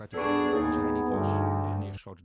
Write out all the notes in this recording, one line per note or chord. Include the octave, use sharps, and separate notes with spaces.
B3 D4 G#4 A4 C#6
D#2 B3 D#4 G#4 C#5
D2 G2